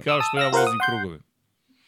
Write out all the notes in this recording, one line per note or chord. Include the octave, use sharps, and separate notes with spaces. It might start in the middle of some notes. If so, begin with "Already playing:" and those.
D#6 E6
A5 D#6 E6
F5 E6 A#6
F4 A#4 C5 F5 F#5
D#6
F#5 C6 G6